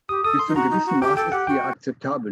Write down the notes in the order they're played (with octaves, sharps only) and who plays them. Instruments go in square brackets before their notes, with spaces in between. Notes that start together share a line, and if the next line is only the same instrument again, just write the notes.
[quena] G4 [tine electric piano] D#6
[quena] A4 [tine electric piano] D#6
[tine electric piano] C6
[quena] D#4
[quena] F#4 [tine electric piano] A#5
[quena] D#4
F#4
[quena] G4 [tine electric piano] G5
[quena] A4 [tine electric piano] G5
[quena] G4 [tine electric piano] F#5
[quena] F#4 [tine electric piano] G5